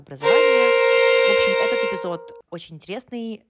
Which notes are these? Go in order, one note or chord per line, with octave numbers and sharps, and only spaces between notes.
A#4 C5